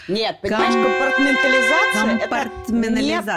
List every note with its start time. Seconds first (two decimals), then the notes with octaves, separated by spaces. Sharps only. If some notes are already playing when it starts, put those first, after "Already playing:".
0.59 F#4 C5 G5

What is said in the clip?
Нет, понимаешь, Ком... компартментализация, компартментализация.